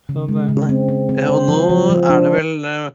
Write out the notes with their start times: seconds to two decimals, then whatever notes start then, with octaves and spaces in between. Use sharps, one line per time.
0.09 C#3
0.29 G#3
0.48 C#3
0.69 C4
0.89 C4
1.09 C4
1.29 C5
1.49 F3
1.69 F3
1.90 F3
2.10 D4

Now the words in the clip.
Så det, Eh, Og nå er det vel